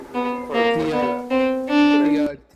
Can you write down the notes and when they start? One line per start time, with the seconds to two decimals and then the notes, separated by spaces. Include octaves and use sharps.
0.14 B3
0.54 A#3
0.93 B3
1.31 C4
1.69 D4